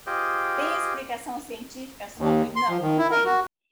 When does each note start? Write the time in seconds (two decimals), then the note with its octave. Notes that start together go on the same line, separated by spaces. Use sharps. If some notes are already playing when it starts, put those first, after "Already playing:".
0.07 F4 G4 G#4 C5 D#5 G5
2.18 D#2
2.56 C6
2.69 F3
2.81 D#3
2.98 E4
3.11 A#4
3.25 F#4